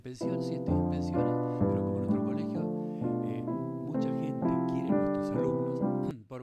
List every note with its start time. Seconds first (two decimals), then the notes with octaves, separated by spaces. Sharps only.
0.21 C3 F3 B3 E4
0.68 F2 D3 F3
1.14 B2 B3 D4 F4
1.61 G2 E3 B3
2.08 A2 G3 D4
2.54 D3 F3 A3 D4
3.01 B2 A3 D4 F4
3.47 C3 E3 B3 E4
3.94 C3 E3 A3 C4
4.41 C3 F3 C4 E4
4.88 D3 G3 D4
5.34 C3 E3 B3
5.81 C3 G3 D4 F4